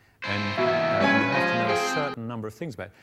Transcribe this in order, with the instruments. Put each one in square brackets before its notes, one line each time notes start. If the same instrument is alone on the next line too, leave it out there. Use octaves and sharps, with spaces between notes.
[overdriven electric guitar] E4 C5
[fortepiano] B2 [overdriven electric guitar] E3 A#3 [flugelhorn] E5
[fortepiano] G2 C#4 G#5 [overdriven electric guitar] B4
[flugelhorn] F3 [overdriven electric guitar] G#3 D#5
[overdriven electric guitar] C4 G5 [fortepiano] G#4